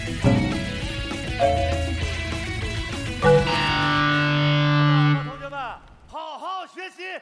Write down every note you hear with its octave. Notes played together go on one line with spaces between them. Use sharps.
B1 G#2 C#3 F5
E2 C#5 F5
D3 G3 B4 G#5 F#6
D3 A#5